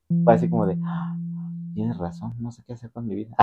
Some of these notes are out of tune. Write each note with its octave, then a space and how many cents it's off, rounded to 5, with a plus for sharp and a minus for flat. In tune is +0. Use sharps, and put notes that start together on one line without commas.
F3 -45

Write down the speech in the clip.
fue así como de, "Ah, tienes razón, no sé qué hacer con mi vida.